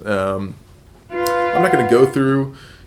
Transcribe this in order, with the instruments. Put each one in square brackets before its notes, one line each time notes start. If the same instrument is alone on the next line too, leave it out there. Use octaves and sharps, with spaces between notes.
[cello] F4 B4
[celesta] F#5